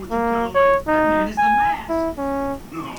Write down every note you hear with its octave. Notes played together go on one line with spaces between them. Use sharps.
A#3
C#5
D#4
G#5
E4
C#4